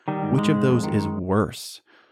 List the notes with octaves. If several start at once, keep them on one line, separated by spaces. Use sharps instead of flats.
D#3 G3
G#2
G#2 G#3
G#2
F2
D#3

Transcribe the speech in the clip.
Which of those is worse,